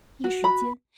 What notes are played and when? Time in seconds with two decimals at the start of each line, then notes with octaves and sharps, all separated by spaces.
0.24 F#4
0.44 B5